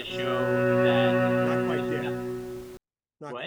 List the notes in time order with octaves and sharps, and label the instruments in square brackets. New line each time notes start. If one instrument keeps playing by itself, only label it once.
[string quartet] B2 F#3